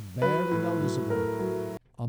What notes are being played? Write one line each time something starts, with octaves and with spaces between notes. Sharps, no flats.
F#3 B4
A2
F#3
A3 A#4
F#3